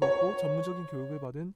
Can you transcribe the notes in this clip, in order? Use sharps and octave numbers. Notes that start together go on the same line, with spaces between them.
C#5